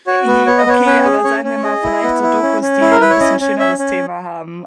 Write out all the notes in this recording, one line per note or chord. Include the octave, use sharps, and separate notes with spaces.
F#4 C#5
B3
B3 C#5
D#5
B3 C#5
C#4 B4
G#4
C#4 C#5
C#4
C#5
G#4 D#5
E4
B3
E4
C#4
C#4
E4
A#4
E4 B4
C#5
C#4 D#5
C#4
C#4 E5
C#4